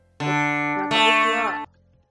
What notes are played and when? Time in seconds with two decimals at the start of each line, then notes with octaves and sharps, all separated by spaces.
0.20 D3
0.91 A3